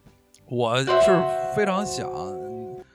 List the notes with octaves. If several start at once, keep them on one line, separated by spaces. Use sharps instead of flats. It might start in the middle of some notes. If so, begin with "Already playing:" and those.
F#4 C5 D#5 E5